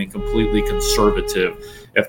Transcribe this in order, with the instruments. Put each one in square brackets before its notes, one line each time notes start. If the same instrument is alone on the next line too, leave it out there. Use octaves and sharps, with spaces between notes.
[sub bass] D1 [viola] G#4